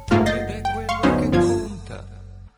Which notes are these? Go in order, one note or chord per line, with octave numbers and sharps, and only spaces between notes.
G1 G#2 A3 A#3 F4 F6
D#5 G6 A6 A#6 C7
G5
F5 C6 C#6
D2 F#3 B3 C#4 D#4 C5
G1 F3 F4 G#6